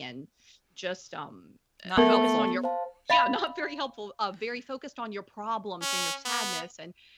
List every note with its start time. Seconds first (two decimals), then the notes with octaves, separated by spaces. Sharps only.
1.97 A3 B3 A#4 E5
2.64 C5 F5 A5
3.10 D#5 F5 B5
5.82 C#4
6.26 B3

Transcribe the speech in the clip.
And just um, Not focused helpful. on your yeah, not very helpful. Uh, very focused on your problems and your sadness and